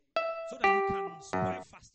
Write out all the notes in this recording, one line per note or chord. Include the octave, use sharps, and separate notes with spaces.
E5
G4
F#2